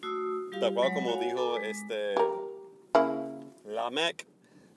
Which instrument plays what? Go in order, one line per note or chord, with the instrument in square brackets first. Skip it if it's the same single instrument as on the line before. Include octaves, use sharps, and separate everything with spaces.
[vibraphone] A3 F#4 D#6 E6
G3 F4 G4 F5
F#3 G#3 C#5 F#5 B5
F#4 C#5 F5 F#5 G#5
A4 G#5 A#5 D6
G#3
[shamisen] G4 A#4
C#3 A#3 E4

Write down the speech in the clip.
Tal cual como dijo este Lamec,